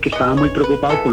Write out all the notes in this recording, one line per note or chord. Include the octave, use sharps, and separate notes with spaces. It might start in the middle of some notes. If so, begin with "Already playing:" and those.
E3 G#3 B3 D#5
C#5
B4
E3 G#3 B3 A4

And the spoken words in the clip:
que estaba muy preocupado con